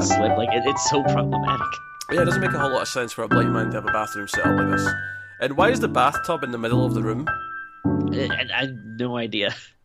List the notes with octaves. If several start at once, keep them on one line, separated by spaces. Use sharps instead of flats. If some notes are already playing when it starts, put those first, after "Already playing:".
Already playing: G2 F#3 C#4 E4
E5 G5
D5 F#5
E5 G5
C#6
B5
A5
G5
C#2 C#3 G3 D5 F#5
F#5 A5
C#6 E6
D6 F#6
A6
C#2 B2 G3 E6 G6
F#6 A6
E6 G6
D6 F#6
B1 B2 F#3 C#4 E4 E6 G6
E6 G6
A6
G2 D3 G3 B3 E6 G6
E6 G6
E6 G6
F#6 A6
F#2 D3 A3 C#4 E4
E6 G6
B1 B2 A3 C#4 E4
E6 G6
G2 D3 F#3 A3 C#4
G6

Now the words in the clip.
slip like it, it's so problematic Yeah, it doesn't make a whole lot of sense for a blind man to have a bathroom set up like this. And why is the bathtub in the middle of the room? and i have no idea